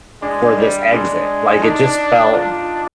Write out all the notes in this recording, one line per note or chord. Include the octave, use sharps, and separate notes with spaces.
G#3 D4
G3
G#3 D4
D4 D#4
D4 F4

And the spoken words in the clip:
for this exit. Like it just felt